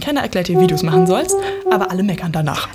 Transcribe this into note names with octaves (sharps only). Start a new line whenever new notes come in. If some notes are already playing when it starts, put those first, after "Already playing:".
F#4
F#4
G4
F#4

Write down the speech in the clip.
Keiner erklärt dir, wie du es machen sollst, aber alle meckern danach.